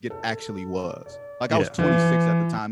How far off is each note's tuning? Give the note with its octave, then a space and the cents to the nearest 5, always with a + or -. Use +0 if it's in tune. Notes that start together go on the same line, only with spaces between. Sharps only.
A4 +20
D5 -35
E3 +35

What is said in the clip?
it actually was. Like I yeah. was 26 at the time.